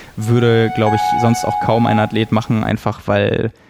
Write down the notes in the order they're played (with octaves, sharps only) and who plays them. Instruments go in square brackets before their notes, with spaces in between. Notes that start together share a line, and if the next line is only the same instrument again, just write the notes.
[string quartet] F#5
[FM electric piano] G#5